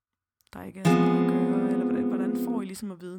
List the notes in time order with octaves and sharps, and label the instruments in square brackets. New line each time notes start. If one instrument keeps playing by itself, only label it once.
[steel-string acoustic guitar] F3 G#3 B3 C4